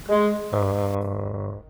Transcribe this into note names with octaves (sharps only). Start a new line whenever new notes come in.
G#3